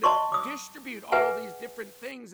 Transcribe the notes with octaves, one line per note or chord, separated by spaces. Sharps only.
D#5 A5 C6 C#6
D6 D#6
G#4 B4 E5 F#5 G#5